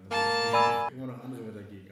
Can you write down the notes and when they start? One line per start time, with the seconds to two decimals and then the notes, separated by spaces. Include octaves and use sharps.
0.11 A#3 A5
0.53 D5 G#5 B5 E6